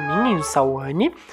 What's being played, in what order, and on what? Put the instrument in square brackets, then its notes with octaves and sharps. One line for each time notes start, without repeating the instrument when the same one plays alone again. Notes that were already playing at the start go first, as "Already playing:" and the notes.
Already playing: [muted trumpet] G#5
[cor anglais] D#5
C5
C#5
A4